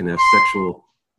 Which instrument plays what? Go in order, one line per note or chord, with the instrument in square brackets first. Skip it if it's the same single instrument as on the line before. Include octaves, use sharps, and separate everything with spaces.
[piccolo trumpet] C6